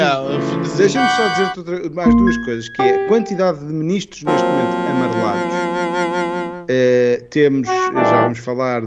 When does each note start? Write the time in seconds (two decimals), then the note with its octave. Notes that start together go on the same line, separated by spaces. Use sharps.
0.22 C#3 E3 F3 A3
0.95 F#5 B5 C#6 D6 F#6 G6
2.04 A1 A#3 C6
2.27 G#6
2.79 G4
4.27 F3 F#3 A#3 C4
7.67 F#4
7.95 F2 D#3 E3 G3 A3 D4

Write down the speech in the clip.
Não, é um. Deixa-me só dizer mais duas coisas, que é a quantidade de ministros neste momento amarelados. Uh, temos, já vamos falar